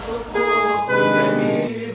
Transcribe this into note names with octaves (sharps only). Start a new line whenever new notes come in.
G#4
C3 D#3 G#3 D4 B4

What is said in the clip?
سقوط جنين